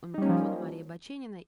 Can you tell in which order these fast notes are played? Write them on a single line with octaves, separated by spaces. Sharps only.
D#4 G3 C#4 A#3 F3